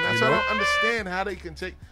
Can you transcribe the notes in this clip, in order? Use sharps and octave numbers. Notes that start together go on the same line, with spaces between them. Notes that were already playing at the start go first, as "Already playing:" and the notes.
Already playing: B4
C5
D5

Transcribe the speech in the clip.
That's You why I don't understand how they can take.